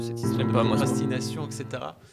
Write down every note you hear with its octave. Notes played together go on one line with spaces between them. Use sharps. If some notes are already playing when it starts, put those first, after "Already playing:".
Already playing: A#2
A2 C3
A#2
A2
A#2
A2 C3
A#2 D3
A2 C3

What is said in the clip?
cette histoire de procrastination, etc.